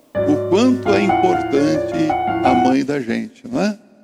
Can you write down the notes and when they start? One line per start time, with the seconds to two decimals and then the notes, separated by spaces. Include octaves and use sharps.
0.15 G#2 F#3 D5
0.85 A2 F3 F5
1.09 F#5
1.33 F5
1.56 A2 F3 C#5
1.74 D5
1.92 F5
2.10 F#5
2.27 A2 F3 F5
2.45 F#5